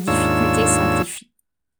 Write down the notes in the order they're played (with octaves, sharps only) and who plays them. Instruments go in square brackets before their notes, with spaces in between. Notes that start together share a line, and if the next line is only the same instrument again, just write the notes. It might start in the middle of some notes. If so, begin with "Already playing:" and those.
[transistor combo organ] D#2 G#2 D4 F4 C#5 E6